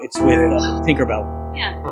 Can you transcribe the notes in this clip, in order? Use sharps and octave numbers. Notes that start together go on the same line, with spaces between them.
D#1 E4